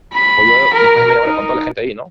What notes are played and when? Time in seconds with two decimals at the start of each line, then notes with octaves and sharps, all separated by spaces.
0.14 B5
0.74 A#4
1.24 D#4